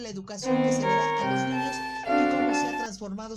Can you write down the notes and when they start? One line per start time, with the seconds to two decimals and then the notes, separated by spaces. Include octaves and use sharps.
0.43 D#3 B3 C4
0.84 A#4 C#5
1.22 C3 G5
1.54 A5
2.06 C4 D4 F#4 A4 F5
2.51 A5